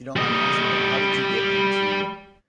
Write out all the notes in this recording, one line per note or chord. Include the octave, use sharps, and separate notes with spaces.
G3 D#5